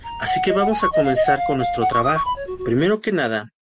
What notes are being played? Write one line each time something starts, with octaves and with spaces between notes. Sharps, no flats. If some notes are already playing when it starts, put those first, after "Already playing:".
A#5
F#5
D#5
F#5
G#5
C#6
D#5
F5
D#5
F#5
F5
F5
F#5
C#6
D#6
C#6
B5
C#5
F#4
F#4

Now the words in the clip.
Así que vamos a comenzar con nuestro trabajo. Primero que nada,